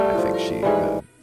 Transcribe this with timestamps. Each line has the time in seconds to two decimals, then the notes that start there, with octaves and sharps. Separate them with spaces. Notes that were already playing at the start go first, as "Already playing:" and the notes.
Already playing: G3 A3
0.14 A2 F3
0.63 G#2 E3 G3